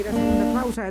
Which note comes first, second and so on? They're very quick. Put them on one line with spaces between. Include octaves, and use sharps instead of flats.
C4 A#3 D4